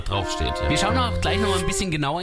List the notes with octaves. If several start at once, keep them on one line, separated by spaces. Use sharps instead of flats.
D#4 F4
C5
F2
G4 C#5 C6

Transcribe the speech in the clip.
drauf steht. Ja. Wir schauen auch gleich nochmal ein bisschen genauer